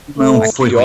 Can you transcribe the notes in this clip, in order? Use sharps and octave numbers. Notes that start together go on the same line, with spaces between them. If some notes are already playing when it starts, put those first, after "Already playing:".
A3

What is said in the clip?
não Aquele foi ruim.